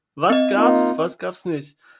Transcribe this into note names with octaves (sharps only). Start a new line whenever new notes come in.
C4 D#5
A#3 D#4 F4